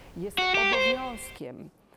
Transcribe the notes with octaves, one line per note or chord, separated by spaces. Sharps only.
F#4
G4
C5